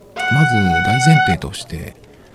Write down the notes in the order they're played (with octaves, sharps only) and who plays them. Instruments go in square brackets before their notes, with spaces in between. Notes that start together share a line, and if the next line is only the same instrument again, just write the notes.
[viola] F#5